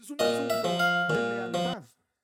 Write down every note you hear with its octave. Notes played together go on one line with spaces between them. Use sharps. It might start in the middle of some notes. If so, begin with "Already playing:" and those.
A#2 D#5
E5
F3
F5
A#2
F3